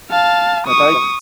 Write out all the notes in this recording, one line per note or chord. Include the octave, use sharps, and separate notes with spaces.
F5 A5
C#6 D#6